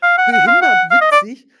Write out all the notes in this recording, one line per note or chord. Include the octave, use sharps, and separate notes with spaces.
F5
F#5
F#5
F5
F#5
F5
D#5
D5